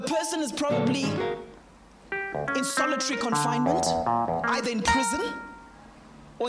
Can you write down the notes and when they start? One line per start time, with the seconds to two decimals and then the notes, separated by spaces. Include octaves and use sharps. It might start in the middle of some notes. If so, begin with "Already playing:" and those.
0.11 A5
0.69 A#2 D3 F#3 A#3 B3 A4
1.03 G#2 D#3 G3 G#3 C#4
1.18 F#4 G#4 A#4 F5
2.12 G4
2.35 D2
2.48 C#4
2.77 C4
3.13 A#4
3.32 D3
3.66 E2
3.86 E2
4.06 A#2
4.28 E2
4.44 A#3
4.88 A#4